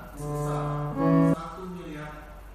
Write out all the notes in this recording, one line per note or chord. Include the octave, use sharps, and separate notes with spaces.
D3
E3 C#4